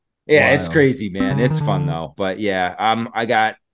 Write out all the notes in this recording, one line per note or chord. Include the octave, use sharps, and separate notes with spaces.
C4
C#3
C#3
D#3
D3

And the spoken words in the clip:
yeah, it's crazy, man. It's fun though. But yeah, um, I got